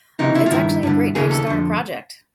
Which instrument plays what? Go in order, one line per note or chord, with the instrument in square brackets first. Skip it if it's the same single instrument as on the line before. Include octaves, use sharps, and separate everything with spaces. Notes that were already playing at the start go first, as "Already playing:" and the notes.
[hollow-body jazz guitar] C#2 C3 E3 D#4
E4
F4
G2 D#3 E4
G2 D3
D#2 C#3 E3 G#4
A4
F2 D3